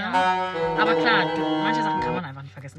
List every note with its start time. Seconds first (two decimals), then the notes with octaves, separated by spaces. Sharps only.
0.14 F#3
0.54 E3
0.75 D#3
0.85 E3
0.96 D#3
1.06 E3
1.17 D#3
1.27 E3
1.37 D#3
1.96 B2